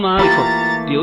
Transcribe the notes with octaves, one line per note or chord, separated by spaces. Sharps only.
E3 A3 A#3 F4 G4 A#5 B5 A6